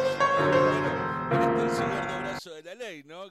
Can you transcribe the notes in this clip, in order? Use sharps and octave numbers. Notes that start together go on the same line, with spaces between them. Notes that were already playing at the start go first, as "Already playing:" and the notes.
Already playing: G1 C5
C#5
F#2 D3 F#3
C5
E1
D2 C#3 F3 A#3
G1